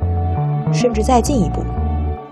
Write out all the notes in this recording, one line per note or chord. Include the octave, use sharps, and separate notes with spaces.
F2
D3
D#3
A#3
C#2
A#1
D#2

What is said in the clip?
甚至再进一步，